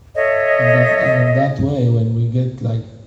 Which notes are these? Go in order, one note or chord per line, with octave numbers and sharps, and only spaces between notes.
A4 C#5 D#5 E5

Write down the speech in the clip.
and that and in that way, when we get like